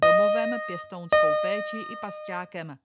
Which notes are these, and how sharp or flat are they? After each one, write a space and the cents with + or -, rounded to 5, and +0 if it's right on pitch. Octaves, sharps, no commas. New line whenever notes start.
D#5 -15
D#5 -35